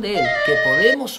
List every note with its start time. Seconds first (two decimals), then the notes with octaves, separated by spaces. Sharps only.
0.15 F5
0.25 D#5
0.35 D5
0.46 D#5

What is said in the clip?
de Él que podemos